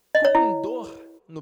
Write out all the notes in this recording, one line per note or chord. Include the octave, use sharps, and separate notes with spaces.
D#5
C#5
E4